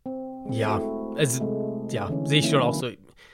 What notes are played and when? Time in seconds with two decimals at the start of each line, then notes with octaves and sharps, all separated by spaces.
0.06 C4
0.45 G#3 C4
0.66 A3 E4 F#4
1.40 C3 G#3 A3
2.09 D3 E3 C#4
2.42 D3 D#3 F#3 A#3 C#4 E4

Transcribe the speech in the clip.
Ja, also, ja, sehe ich schon auch so.